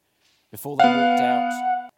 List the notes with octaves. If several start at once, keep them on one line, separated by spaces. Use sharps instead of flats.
B3 F5 F#5